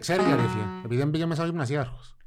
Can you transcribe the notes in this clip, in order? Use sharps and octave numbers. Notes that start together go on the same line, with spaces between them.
G#3
C#3
D#3
F#3